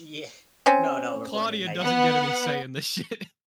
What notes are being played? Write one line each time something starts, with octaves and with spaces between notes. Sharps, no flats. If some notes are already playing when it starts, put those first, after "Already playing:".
C4 C#4
B3 F#5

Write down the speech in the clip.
Yeah. No, no. Claudia doesn't get any say in this shit.